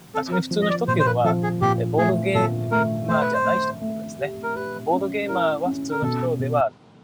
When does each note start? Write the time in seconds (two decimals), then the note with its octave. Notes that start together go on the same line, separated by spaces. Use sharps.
0.14 C4 A4
0.32 A#4
0.51 F3
0.62 D#5
0.70 D5
0.88 A#2 C5
0.99 C5
1.06 B4
1.24 F3 A4
1.43 G#4
1.61 A#2 G4
1.98 A3 G#4
2.35 A#2 A4
2.72 A3 A#4
3.08 A3 C5
3.21 B4
3.33 C5
3.45 A3
3.81 A3
4.19 G4
4.44 A#4
4.55 G4 B4
4.92 C#4
5.29 E4 A#4
5.66 C#4
5.91 A#4
6.02 B2 A4
6.39 B2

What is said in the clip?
初め普通の人っていうのはボードゲーマーじゃない人のことですね。ボードゲーマーは普通の人では